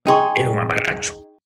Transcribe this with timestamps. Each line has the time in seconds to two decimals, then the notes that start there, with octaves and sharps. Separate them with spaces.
0.07 D#4 G#4 G5 C6 C#6